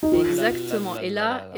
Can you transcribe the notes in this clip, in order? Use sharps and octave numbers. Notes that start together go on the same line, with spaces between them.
D#4
F4